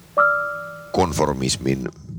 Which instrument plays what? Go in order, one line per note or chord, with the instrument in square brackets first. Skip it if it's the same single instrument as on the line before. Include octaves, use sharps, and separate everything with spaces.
[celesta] D5 D6 E6 F6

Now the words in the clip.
konformismin